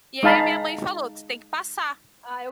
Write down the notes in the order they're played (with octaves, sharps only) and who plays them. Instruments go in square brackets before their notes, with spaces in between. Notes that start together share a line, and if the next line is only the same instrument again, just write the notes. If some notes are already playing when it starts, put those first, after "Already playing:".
[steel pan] G#3 D#4 F5 A5 B5